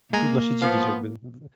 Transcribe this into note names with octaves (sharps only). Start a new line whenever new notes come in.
G#3 A#3 G#5 A#5
F3 B3 F5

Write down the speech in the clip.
Trudno się dziwić, jakby